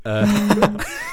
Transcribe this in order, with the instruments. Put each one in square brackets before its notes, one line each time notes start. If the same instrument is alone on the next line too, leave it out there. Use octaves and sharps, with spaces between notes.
[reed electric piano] G#3